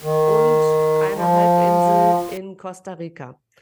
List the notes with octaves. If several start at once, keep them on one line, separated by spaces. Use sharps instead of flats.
D#3
F3